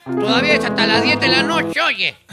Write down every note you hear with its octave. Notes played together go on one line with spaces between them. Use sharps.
C3 F4
G#4
C3
B3
E2 G#3
E2 A3
C3 G#3
E3 G#3
G#2 A3
B3
G#2
E3 F3
G#2 G#3
E3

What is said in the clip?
todavía es hasta las 10 de la noche, oye.